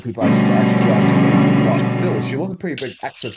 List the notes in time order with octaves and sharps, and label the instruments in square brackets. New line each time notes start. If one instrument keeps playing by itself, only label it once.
[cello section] B2 D3 F3 G3 A3 C#4